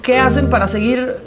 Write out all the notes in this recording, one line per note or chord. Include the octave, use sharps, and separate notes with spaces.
E2 D#3 G#3 G4 A#4